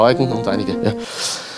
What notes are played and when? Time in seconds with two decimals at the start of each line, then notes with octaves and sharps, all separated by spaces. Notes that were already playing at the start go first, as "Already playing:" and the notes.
0.11 F3 F4
0.31 A#3 A#4
0.51 C4 C5
0.71 A#3 A#4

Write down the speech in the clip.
Eugen und einige. Ja.